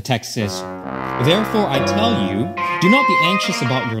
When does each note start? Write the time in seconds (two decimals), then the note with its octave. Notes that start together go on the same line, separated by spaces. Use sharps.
0.39 F#2
0.83 C2
1.75 G2 E3 F4 C#5
2.58 F3
2.85 C5
3.25 D#5
3.44 A#3
3.66 A#4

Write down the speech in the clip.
text says, Therefore, I tell you, do not be anxious about your